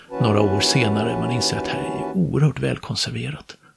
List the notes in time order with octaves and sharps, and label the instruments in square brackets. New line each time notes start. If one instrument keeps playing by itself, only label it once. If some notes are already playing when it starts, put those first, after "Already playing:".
[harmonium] D#2 E3 C#4 F#4 B4 A5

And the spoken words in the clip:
några år senare. Man inser att det här är oerhört välkonserverat.